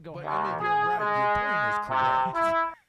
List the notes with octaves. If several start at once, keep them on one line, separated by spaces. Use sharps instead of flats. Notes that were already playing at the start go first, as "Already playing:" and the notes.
D#2
G#4
G#3
C3
E4